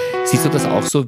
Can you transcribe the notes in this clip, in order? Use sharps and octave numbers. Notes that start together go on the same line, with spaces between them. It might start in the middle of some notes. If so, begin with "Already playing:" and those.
Already playing: B4
F#4
E3
C4